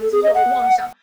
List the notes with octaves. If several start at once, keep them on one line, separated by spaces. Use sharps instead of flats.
A4
G#4
D#5
F#5